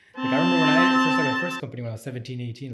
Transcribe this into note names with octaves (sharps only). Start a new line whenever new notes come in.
C4 A5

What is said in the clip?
Like, I remember when I first started my first company when I was 17, 18,